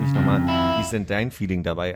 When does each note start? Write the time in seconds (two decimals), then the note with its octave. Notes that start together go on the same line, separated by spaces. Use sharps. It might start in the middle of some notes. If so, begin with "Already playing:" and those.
Already playing: C#3
0.15 F2
0.48 E4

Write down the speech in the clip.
mich nochmal, wie ist denn dein Feeling dabei?